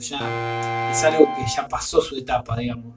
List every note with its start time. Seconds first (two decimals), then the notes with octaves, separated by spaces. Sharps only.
0.20 A#2 G5 C6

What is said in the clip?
Ya es algo que ya pasó su etapa, digamos.